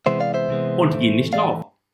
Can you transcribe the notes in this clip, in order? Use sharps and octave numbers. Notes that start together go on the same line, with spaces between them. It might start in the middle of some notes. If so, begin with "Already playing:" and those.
C3 E3 G#3 B3 C5 E5
D5 F5
C5 E5
C3 E3 G#3 B3
A2 E3 A3
A2 E3 A3 D5 F5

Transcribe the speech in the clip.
Und gehen nicht drauf.